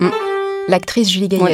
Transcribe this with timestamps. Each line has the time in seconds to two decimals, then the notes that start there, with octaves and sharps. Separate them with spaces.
0.04 G#3
0.12 A4
0.20 G4